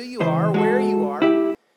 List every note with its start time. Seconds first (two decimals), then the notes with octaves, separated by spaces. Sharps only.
0.20 C#2 E3 C5
0.54 G#3 F#4 A4
1.22 E4 G4